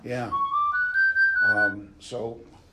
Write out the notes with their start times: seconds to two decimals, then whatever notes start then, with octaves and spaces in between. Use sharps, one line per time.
0.32 C#6
0.53 D6
0.73 F#6
0.94 G6
1.15 G6
1.35 F#6
1.56 F#6